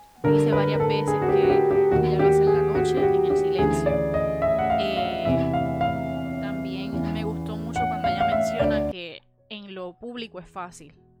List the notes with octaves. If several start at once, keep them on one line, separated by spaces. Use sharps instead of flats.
G2 D3 A#4
B4
A#4
A4
G#4
F#4
G4
F#4
G4
G4
D#2 D#3 F#4
G4
G#4
F#4
G4
F#4
G4
D2 C#3 E3 G#4
D5
D#5
E5
F#5
F5
F5
E2 C3 E3 E5
F5
F5
E2 C#3 E3
F#5
F5
F5
E5
D2 D3 D5